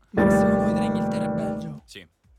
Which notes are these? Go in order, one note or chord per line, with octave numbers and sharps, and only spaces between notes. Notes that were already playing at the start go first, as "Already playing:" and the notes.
F1 D#2 G3 A6